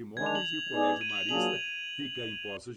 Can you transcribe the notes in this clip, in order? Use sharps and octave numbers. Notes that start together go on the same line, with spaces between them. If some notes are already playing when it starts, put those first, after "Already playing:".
D#3 G#3 D4 G#6
F7
F#7
F7
B3 D#4 G#4 D5
D#7
F#7
F7
F#3 A#3 D4 F4 G#4 F#7